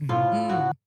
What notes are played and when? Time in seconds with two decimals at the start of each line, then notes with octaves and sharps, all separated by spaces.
0.09 A2 F4
0.49 A2 F#4